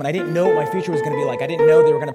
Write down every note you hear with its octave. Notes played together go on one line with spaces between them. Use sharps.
F4
A4
A4
B4
A#4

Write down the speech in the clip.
and I didn't know what my future was going to be like. I didn't know they were going to